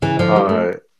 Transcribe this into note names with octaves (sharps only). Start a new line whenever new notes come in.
C#3 E3
D3 F3
G3
A3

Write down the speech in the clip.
uh,